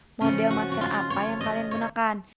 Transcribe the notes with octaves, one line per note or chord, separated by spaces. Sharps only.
C#3 F3 C#4
F#4
F#4
F4
C#5
D#5
C#5